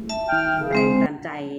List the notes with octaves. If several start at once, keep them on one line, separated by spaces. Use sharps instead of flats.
E5 A5
G5 F6
C#3
G#3 C4 C5